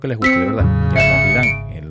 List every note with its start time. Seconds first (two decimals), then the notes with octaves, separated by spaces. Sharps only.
0.22 C4 E6 B6 C#7
0.60 E2 A2 C#3 F#3
0.96 G#1 E5 C#7 E7
1.43 D7